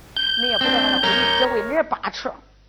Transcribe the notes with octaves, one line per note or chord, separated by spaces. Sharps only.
G6
C4 D4
A#4 C#5 A#5